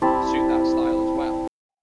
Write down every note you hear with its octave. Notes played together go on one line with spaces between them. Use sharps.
G3 C4 E4 A5